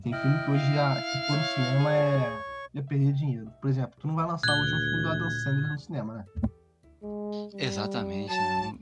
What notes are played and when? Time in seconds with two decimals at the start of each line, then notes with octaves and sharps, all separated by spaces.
0.12 E4 D#5 G5 F6
0.52 F5
1.32 C#5 C#6
1.80 G#4
4.43 D2 A#2 F#6 G#6 G7
7.03 G#3
7.53 G3
8.29 F#3 A5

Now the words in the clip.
Tem filme que hoje, já, se for no cinema, é. ia perder dinheiro. Por exemplo, tu não vai lançar hoje um filme do Adam Sandler no cinema, né? Exatamente, né?